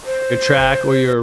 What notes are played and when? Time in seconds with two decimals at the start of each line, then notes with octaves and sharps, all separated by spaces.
0.06 C5